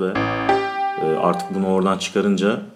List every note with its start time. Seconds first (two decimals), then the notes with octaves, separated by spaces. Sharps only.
0.15 A1
0.49 G4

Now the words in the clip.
ve e, artık bunu oradan çıkarınca